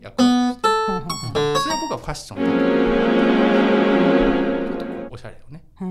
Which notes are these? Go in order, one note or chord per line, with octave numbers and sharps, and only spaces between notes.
B3
A4
C#6
D3
C#5
A#5
F3 F#3 G#3 A#3 C4 C#4